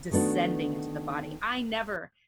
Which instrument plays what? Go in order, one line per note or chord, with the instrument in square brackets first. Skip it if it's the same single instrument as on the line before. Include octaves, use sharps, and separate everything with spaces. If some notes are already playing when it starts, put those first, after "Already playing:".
[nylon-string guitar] D#3 A3 B3 D4 F#4